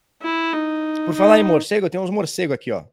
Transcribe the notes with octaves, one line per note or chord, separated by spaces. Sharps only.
E4
D#4
D#4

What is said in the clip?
Por falar em morcego, tenho uns morcegos aqui, ó.